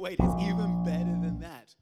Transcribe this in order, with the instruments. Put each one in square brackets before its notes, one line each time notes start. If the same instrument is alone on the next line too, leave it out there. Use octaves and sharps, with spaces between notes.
[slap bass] A#1